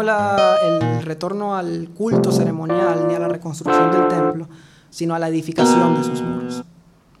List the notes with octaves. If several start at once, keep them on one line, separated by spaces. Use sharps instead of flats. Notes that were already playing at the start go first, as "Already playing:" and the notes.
G#2
D#5
A#2
C3 F3 G3 A3
F4 D5
D4 F4 A4 C5 F#5 E6
B2 A#3 G5